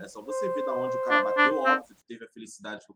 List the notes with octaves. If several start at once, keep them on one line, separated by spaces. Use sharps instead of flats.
C5
D4
D4
C4